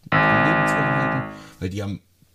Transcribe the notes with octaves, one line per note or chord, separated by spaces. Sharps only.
G#1